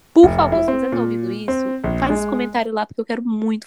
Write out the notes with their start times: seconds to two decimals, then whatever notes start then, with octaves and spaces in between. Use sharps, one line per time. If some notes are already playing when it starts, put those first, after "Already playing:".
0.23 F1
0.52 E4
0.68 C4
0.92 A#2
1.48 C4
1.84 A#1
2.10 G#3